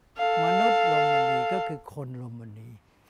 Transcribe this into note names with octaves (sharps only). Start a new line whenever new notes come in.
A4 F5